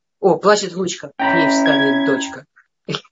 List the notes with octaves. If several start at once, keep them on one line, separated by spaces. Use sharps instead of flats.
C#4 E4 G5 A#5 B5
G#6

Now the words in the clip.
О, плачет внучка, к ней встанет дочка.